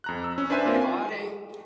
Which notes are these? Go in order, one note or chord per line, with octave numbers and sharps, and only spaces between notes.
F2 A#5 F#6
E6
C#4
D4 B4 C5 E5 G#5 C6
A#3 C4 F4
G#5